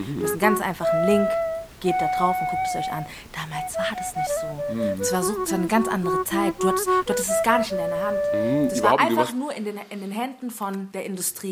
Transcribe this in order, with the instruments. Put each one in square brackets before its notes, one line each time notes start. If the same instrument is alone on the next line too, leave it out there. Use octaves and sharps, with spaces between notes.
[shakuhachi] G#4
F#4
E5
F#5
F#5
E5
F#5
F#5
D5
E5
D5
D5
B4
F#4
G#4
F#4
E4
F#4
F#4
E4
F#4
G#4
F#4
B4
E5
E5
D5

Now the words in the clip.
Du hast einen ganz einfachen Link, geht da drauf und guckt es euch an. Damals war das nicht so. Es war so es war eine ganz andere Zeit. Du hattest, du hattest es gar nicht in deiner Hand. das war einfach nur in den, in den Händen von der Industrie.